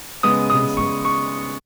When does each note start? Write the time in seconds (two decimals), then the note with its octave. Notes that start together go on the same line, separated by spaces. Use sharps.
0.23 C#3 G#3 B3 D#6
0.50 D#6
0.77 C#6
1.05 C#6